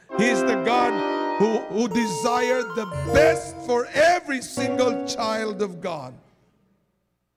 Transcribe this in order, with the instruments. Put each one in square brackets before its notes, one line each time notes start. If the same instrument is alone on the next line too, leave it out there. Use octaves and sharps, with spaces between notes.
[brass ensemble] C4 E4 F4 G4 C5
D4 D#4 F4 G4 B4 D#5
[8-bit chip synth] A4 A#5
F6
C6
F2 C#3 D5
E4 A#4 F5
[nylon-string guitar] B3 C#4 C#5